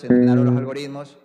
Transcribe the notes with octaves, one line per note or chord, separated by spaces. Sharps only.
B2